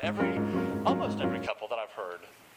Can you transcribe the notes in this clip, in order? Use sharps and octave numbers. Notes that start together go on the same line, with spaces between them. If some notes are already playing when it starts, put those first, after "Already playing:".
G#2
F#3 C#4 F4 A#4
G#2
F#3 C#4 F4 A#4
G#2
F#3 C#4 F4 A#4
G#2
F#3 C#4 F4 A#4